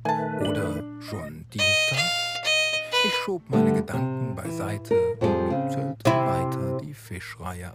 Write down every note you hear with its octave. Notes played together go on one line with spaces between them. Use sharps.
D#3 A3 B4 G#5 A5
D4 F#7
D#5
D#5
F5
D#5
B4
D3 G3 A3 B3
C3
E3
A#4
F2 F3 G3 E4 G4 G#4
C#3 C4
C3 E4